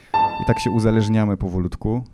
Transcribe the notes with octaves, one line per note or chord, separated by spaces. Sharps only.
A5